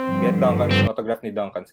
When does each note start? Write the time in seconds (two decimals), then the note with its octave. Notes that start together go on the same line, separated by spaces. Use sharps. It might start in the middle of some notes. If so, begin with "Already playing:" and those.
Already playing: C4
0.08 G2 D3 F3
0.71 C4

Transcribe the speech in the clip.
Get Duncans, autograph ni Duncans.